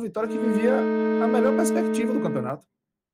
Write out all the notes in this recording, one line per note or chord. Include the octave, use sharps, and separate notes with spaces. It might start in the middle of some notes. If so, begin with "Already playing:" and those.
A3 D#4